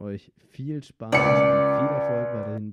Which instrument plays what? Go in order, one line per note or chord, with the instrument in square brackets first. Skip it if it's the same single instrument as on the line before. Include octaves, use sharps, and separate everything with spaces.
[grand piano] C#2 C#7 [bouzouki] D5